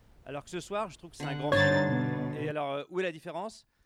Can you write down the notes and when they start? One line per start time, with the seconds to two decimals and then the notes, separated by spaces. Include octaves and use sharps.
1.20 D3 F#5
1.52 G2 D3 D4 D#4 C5 C#5 G#6 A6
1.88 B2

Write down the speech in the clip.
Alors que ce soir, je trouve que c'est un grand film. Et alors, euh, où est la différence?